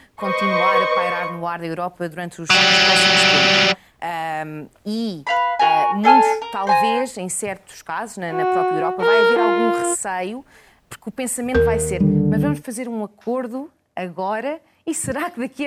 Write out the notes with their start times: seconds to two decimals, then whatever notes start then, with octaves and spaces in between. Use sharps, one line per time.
0.21 B4 C5 D#5 C#6
2.50 F#3 G3
5.27 B4 F5 B5
5.59 F#4 A#4 G#5
6.04 D4 A4 G#5 F6
6.42 A#4
6.67 C5 G#5 A#5
8.31 F#4
9.01 A#4
9.39 F4
11.55 D#2 A#4
12.00 D3 D#3 G3